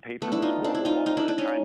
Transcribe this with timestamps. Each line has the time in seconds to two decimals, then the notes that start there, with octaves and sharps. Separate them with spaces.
0.22 A3 B3
0.32 D4 E4
0.42 D#4 F4
0.64 C4 D4
0.74 D4 E4
0.85 D#4 F4
1.06 D#4 F4
1.17 D4 E4
1.28 D4 E4
1.38 C#4 D#4